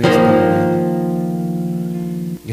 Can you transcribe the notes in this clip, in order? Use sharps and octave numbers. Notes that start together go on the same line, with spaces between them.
D#3 F3 A#3